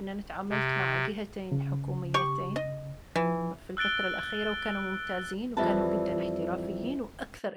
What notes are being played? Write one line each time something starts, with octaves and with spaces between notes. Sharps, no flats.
C3
C#3
G4 C#6
D#5
E3 F3
E6 F#6 A6 D7 G7
F2 E3 G3 E4 B4 A5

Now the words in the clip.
أن أنا تعاملت مع جهتين حكوميتين في الفترة الأخيرة وكانوا ممتازين وكانوا جدا احترافيين وأكثر